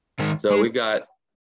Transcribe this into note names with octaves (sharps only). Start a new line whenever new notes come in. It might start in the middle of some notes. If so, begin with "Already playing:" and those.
G#2 D#3 G#3
G#3